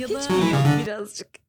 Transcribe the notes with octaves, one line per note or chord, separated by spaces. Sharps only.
F#3
E3
C#3
D3